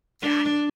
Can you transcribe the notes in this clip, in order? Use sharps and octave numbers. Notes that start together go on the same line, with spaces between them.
D4